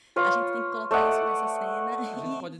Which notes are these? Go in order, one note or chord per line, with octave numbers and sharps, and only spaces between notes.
F4 B4 C#5
A3 D5 D#5 F#5